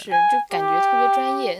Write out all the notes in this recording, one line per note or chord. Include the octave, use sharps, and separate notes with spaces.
G#5
G4